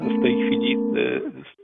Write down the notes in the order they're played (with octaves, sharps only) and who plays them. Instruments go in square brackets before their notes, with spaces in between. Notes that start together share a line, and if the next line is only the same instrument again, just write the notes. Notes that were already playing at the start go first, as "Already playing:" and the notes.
[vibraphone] A3 B3 C#4 A4 A#4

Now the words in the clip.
w tej chwili, y,